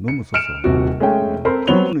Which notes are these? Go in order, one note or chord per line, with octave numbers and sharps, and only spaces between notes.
C#7
F6 C#7 D7 E7
D#1 C3 F#4
G#3 A3 C#4 G5
C4 A4 A#4 C5 B5
F#3 B3 C4 C#5 F7 G7